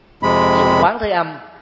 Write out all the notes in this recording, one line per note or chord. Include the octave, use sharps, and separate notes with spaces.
F2 C3 G#3 B5